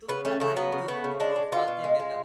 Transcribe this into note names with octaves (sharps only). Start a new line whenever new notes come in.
C#3 B3
A3 C#4
C#3 A3
F#3 B3
C#3
A3 B3
C#3
G#3 D4
G#3
B2 F4
B2
G#3
G#3